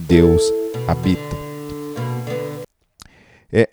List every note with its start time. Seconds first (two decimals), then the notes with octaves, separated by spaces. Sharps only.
0.09 E4 A4
0.74 B2
1.03 D3
1.96 B2 A#3
2.27 D3 B3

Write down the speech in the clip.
Deus habita. É,